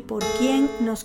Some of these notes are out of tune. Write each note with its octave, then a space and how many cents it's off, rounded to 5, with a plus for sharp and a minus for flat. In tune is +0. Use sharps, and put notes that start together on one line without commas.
A3 +15 G#4 +35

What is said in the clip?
por quien nos